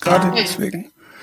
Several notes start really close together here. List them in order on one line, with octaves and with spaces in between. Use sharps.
E3 G3 F#3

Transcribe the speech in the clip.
Gerade ja. deswegen.